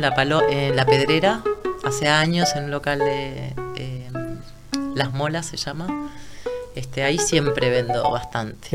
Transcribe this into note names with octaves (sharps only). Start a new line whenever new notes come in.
D5 F#5
A4 C#5
B4
A4
G#4
F#4
G#4
F#4
G#4
D5 F#5
A4 C#5
F#4
E4
C#4
D4
B4
G#4
G#4
B4
A4 C#5
B4
B4 D5
D5 F#5
F#5 A5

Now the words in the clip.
la palo, en la Pedrera, hace años en un local de eh, Las Molas se llama. Este, ahí siempre vendo bastante.